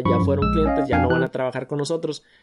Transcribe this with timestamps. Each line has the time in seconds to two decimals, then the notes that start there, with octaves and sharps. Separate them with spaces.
0.05 G2 F3 B5 C#6
0.21 F#2
0.42 A#1 G#3 E6
0.66 C#4 D#5 F5
0.92 F2 D4 F5 G5 G#5
1.09 E3 G4 F#6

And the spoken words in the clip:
ya fueron clientes, ya no van a trabajar con nosotros,